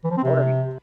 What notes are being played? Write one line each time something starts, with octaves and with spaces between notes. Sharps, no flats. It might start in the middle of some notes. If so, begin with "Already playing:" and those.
E3
F3
C4
C3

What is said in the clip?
Ahora bien,